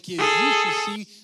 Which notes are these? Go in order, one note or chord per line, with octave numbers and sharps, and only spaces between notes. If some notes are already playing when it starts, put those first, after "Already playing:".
G#4 A4